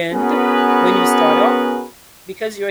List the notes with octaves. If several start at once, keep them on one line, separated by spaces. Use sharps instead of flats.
B3 C#4 F#4 G#4 A#4 B4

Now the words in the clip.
end when you start off. Because you're